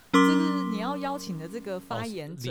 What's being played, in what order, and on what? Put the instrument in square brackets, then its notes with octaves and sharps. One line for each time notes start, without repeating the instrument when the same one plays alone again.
[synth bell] F#3 C#4 A#4 C6 D6 G7